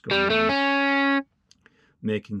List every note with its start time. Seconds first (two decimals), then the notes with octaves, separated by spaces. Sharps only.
0.11 G3
0.30 A3
0.49 C#4